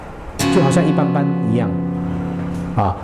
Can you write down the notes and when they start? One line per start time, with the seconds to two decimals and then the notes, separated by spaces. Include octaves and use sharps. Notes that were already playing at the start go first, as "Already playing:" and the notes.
0.39 C#3 F3 B3 F#4